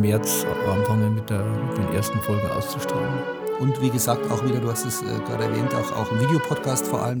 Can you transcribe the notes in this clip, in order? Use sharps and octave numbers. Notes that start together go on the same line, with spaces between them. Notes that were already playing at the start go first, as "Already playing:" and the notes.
Already playing: D3 G#3 B3
B4
E3 A3 C#4
C#5
D3 F#3 C#4
B4
A4
D3 A3 C#4
G#4
F#4
F#3 B3 D4
A4
C#5
B4
F#3 A3 D4
A4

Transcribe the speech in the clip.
März anfangen mit, der, mit den ersten Folgen auszustrahlen. Und wie gesagt, auch wieder, du hast es äh, gerade erwähnt, auch, auch ein Videopodcast vor allem.